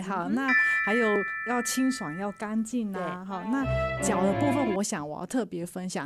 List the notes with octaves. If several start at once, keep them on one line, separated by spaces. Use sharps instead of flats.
E6 A6 B6 D7
A3
C2 E5
G3 C#4 D4 F4
A1 E4 F4